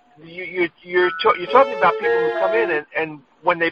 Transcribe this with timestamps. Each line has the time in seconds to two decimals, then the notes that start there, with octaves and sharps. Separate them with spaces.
1.02 E6 F#6
1.47 A4 C#5
2.02 F4 A#4 G#5 G#6 A#6
2.33 E5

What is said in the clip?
you, you you're to, you're talking about people who come in and and when they